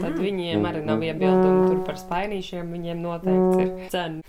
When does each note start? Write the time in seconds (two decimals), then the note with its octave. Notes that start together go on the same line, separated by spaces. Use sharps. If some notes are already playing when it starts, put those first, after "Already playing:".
0.52 G#2
0.85 A2
1.20 F#3
3.25 F#3